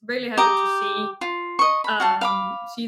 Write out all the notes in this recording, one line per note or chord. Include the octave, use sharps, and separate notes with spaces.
G4 A#5 D6 D#6
F4
D#5 C#6
B5
F#4 F5 A5
F5 B5 D6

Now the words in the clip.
really happy to see um, see